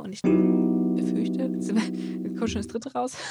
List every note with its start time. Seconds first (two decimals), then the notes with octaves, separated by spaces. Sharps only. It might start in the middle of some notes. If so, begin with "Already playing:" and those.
0.24 F#3 B3 D#4 E4 F#4 G4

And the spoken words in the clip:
Und ich befürchte, jetzt kommt schon das dritte raus.